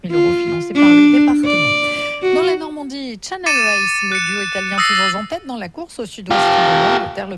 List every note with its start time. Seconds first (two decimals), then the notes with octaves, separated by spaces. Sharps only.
0.11 F4
0.75 D4
1.45 D5
2.23 F#4
3.46 D6 A6 C#7 D#7 E7
4.12 F#6 C#7
4.78 D#6 E6 A6 A#6 C7
6.31 F4 G4